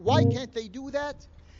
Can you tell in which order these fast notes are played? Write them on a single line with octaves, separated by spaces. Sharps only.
G#2 C3 A#3